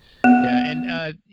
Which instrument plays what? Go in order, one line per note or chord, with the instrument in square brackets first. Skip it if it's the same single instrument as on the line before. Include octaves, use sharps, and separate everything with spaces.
[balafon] B3